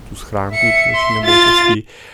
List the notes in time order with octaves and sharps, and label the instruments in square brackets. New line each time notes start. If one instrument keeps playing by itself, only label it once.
[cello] E5 [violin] C#7
[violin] C6
[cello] F4 [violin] A6